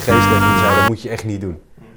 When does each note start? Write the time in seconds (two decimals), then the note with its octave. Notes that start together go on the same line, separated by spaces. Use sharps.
0.09 G1 G2 A#3
0.40 A#3
0.55 F#2
0.70 C#4